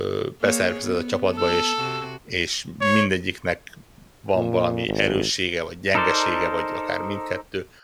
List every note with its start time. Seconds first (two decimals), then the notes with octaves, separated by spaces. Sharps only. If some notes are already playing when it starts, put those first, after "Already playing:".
0.41 A#3 G#4 C#5
0.81 B3
1.36 A4 E6
1.77 C3 F#4
2.81 C#5
4.35 A#2
4.87 G#1
5.95 D#4 A4 A#4 C5 D5